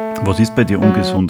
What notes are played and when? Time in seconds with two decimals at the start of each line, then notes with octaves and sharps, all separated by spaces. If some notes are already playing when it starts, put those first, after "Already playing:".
Already playing: A3
0.82 F#3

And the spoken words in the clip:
Was ist bei dir ungesund?